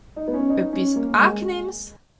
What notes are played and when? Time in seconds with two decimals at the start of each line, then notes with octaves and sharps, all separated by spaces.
0.16 D#4
0.28 B3
0.34 C#4
0.50 D#4
0.73 C#4
0.96 A#3
1.18 G#3